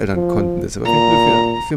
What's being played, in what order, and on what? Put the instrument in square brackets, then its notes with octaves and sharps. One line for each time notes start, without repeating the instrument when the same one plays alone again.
[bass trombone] F3
[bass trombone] A#2 [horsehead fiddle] A#5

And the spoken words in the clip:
Eltern konnten das, aber vielleicht nur für, für